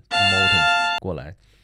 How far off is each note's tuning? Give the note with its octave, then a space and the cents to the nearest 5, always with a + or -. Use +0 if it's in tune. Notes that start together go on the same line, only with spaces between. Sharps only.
F5 +0 A5 +0